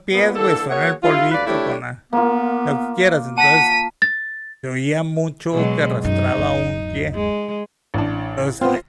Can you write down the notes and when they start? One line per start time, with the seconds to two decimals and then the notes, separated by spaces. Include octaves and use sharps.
0.12 A#2 B3
0.35 D3 E3 A#3 A4
0.70 A#3 F#4 G#4 C#5 F#5
1.03 G3 E4 F4
1.32 D2 G2 B4 D5 F5
1.46 A3 D4 E4 G4 C#5
2.13 A#3 B3 F4
3.38 F#5 A5 B6 D#7
4.02 A6
5.53 B2 F#3 G#3
6.05 F#2 D#4
6.37 D1 F#2
7.14 G#3
7.94 A1 D4
8.61 B3 C4 F4 C5